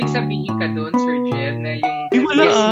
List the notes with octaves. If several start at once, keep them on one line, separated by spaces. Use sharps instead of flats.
D2
A2
B3
A#2
F#5
G4
G#4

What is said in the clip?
ibig sabihin ka doon, Sir Jed, na yung Ay, wala, guest ah.